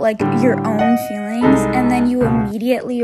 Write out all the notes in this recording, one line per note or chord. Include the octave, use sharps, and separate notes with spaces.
A2 D3 G3 G4
D#5 F#5
C2 G#3 D#4 A4 B5
C#2 B2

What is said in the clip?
like your own feelings and then you immediately